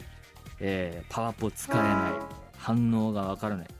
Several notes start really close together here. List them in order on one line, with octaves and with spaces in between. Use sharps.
C#4 E4 G#3